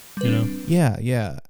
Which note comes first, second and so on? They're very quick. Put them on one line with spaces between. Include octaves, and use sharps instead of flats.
G3 B4 C4 D4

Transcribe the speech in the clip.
you know. Yeah, yeah.